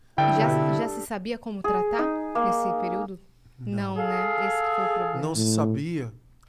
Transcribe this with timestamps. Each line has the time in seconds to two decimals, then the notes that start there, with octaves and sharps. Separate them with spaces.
0.18 G2 D3 E4 A4 G5
1.64 G#4
1.99 D#4
2.35 A#3
3.96 G#4 A4 F5
5.36 A2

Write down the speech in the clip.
E E já, aí- já se sabia como tratar nesse período? Não. né? Esse que foi o problema. Não se sabia